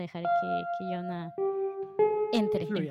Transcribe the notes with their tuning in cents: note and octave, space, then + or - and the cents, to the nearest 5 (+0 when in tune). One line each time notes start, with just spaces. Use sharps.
F5 -15
G4 -10
G#4 +40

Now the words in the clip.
dejar que, que Jonah entre fluya,